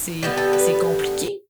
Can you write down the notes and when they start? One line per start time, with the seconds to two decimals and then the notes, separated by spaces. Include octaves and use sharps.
0.23 D3 G3 B3
0.37 A4
0.53 B4